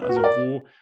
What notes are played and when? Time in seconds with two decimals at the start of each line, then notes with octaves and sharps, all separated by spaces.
0.02 B4
0.09 F#4
0.16 A#4
0.24 D5